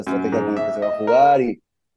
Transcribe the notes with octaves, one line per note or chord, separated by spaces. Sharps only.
F#2
G#2
E5
D#5
A#4